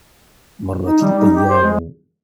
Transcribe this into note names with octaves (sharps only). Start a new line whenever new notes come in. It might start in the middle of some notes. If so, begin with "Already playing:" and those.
D#4
G3
D#4
G4
C5
G#3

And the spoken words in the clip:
مرت الأيام